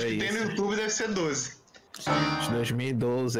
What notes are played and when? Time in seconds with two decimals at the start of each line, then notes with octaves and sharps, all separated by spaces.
2.07 D2 D#3 C4 D4 E6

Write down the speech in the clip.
Por aí, que tem no. YouTube, deve ser 12. De 2012